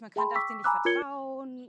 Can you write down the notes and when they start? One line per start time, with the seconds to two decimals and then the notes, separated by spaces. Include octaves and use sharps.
0.16 G#4 E5 G5 A5 B5 C6
0.35 G5 C#6 D6 E6 B6
0.64 G#5 A#5 B5 D6 E6 F#6
0.85 F4 A#4 C#5 G#6 C#7 G7